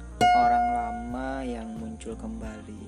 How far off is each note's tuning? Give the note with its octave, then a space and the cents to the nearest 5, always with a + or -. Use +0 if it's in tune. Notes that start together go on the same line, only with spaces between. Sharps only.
F5 +45